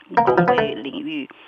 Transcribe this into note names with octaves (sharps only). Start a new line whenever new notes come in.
A#3
B2
F3
B3
A3